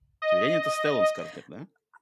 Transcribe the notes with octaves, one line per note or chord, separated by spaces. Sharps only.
D#5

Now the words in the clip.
Северянин это Стеллан Скарсгард, да?